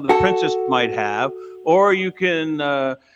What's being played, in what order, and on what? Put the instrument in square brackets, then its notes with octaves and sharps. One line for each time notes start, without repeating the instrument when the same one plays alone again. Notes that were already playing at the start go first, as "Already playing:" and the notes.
[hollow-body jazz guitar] F#4 A4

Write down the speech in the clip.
the princess might have, or you can uh,